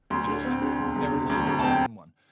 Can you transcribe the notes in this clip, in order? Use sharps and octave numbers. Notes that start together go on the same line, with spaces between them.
D2 C6
D3
C4
D3
E1
E1
D3
D2
D2
A5
C4 G5